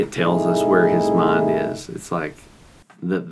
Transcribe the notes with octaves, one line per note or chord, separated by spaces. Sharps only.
C2 A2 A3 D#4 E4 G#4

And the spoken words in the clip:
it tells us where his mind is. It's like that